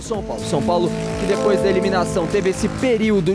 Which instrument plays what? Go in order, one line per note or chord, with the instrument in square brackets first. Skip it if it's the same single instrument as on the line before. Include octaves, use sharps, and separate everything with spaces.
[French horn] A3
[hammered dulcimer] C4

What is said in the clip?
São Paulo. São Paulo que depois da eliminação teve esse período